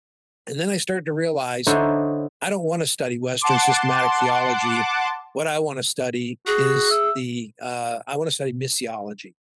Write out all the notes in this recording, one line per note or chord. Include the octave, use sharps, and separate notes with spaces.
D3 D#4 E4 C5 C#5
F#5 A5 C6 D6
F#4 G#4
E5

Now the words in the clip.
and then i started to realize I don't want to study Western systematic theology. What I want to study is the, uh, I want to study missiology.